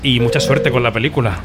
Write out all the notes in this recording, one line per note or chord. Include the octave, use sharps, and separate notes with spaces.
A#4
C5
D#3 F#3 A#3 C#5
C5
A#4
F#4